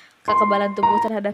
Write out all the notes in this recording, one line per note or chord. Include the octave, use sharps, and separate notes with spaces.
C6
A#5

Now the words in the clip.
kekebalan tubuh terhadap